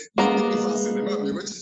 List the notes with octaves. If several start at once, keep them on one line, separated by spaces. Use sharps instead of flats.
G#3 A#3 B3 A#5